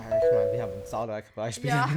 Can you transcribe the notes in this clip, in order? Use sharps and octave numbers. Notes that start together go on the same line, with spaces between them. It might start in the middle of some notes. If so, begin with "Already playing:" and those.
E5
B4
C#5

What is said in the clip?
ich meine, wir haben zahlreiche Beispiele, ja.